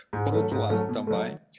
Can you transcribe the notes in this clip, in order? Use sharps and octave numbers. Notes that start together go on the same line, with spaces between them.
G#2
F#3 A3 C#4
G#2
F#3 A3 C#4
B2
F#3 A3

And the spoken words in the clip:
Por outro lado, também